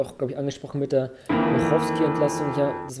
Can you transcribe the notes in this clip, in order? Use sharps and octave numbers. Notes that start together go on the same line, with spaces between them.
F2 D#3 E3 A#3 E4